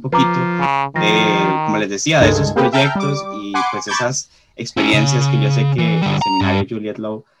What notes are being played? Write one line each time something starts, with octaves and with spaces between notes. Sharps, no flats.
F3 B4 A#5 D6
C#3
D#3 F3 A#6
C#2 G2 D#3 G#3 A4 G#6
A#3 C4 G4 G#4 B4
E5 G5 A5 A#5 F6 G6
G3 D6
F#5 G#5 B5 C6 D6 C#7
A5 B5 C#6 D6 G6 G#6
C#4 E4
C#3
E3
D3 G3
A#5
G2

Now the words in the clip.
poquito de, como les decía, de esos proyectos y pues esas experiencias que yo sé que el seminario Juliet Lowe